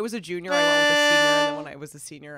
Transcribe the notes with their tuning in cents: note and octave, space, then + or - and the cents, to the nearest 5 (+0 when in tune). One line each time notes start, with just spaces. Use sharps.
D4 +0